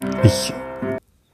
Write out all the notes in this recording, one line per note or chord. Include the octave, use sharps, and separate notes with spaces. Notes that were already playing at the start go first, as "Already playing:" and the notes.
Already playing: C2 C3 G3
C5
C3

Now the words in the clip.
ich